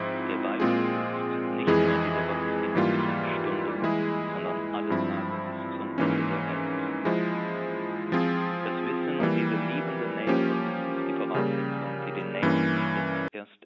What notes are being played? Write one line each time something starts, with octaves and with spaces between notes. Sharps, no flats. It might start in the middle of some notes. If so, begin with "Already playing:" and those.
Already playing: G#2 F3 C4 E4
A#2 G#3 C4 F4 G#4
F2 E3 G#3 E4 G#4
G#2 E3 G3 A#3 F4
E3 G#3 E4 G#4
G2 F3 C4 E4
G#2 E3 A#3 C#4
F3 G#3 E4
F3 C4 F4 G#4
E3 G3 A#3
F3 A#3 C#4 G4
C#3 G3 A#3
G2 E3 A#3 C#4